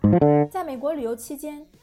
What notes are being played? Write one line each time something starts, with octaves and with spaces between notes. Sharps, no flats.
G#2
F3
D3